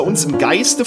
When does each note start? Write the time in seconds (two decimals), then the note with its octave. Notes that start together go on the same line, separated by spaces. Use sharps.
0.03 D3 E3 A#4
0.33 C#4 D4 F4 B4 C#5 D5